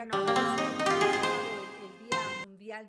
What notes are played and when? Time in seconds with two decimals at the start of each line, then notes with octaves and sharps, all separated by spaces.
0.13 G3
0.27 A#3
0.36 C4
0.58 D#4
0.79 D#4
0.86 F4 G4
1.01 G#4
1.13 C5
1.23 C5
2.12 C5